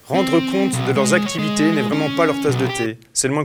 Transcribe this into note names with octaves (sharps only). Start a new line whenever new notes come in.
C4
B1
G#3
C#5
G#3
C#4
B1
G4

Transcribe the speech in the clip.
Rendre compte de leurs activités n'est vraiment pas leur tasse de thé, c'est le moins